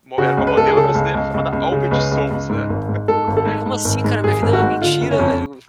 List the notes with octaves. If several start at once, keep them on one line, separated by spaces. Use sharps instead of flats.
C#3 F#4
C#2
B4
C#2 A4
G#4
C#3 A4
C#2
C#2
C#2
C#2
C#3
C#2 B4
C#2
C#2
G#2
G#1
G#2
G#2 A4
G#1
A4
G#2
G#2
G#1
G#2
G#1 G#4
G#1
F#4
G#2
D3 F4
F#1
C#4
F2